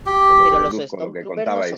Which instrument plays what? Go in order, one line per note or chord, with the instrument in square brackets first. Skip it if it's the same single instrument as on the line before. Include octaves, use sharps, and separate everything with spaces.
[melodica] G4